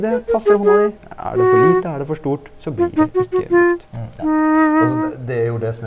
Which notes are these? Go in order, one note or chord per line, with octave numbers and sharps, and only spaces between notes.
B4
A#4
G#4
G#4
F#4
F4
D#4
F#4
F#4
F4
D#4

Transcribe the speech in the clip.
det passer hånda di, er det for lite, er det for stort, så blir det ikke brukt. Ja. Altså, det- er jo det som